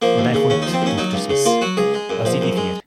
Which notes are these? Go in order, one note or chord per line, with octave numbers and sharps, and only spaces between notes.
F3 A#3
D#2
C#3
D#2 C#4
F3 D#4
C4
D#2 C#4
F#3 D#4
C#2
C#3
A#3 F4
F#3 F#4
C#2 G#4
G#3
F#2
F3
F#2
G#3